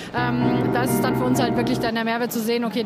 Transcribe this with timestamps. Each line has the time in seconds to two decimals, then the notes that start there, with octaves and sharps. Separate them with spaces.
0.17 C2
0.41 B2 G3 A#3 D#4
0.64 C2
0.86 B2 G3 A#3 D#4
1.09 C2
1.33 B2 G3 A#3 D#4
1.55 C2